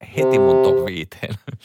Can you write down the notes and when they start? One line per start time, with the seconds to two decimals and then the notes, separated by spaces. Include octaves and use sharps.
0.16 C3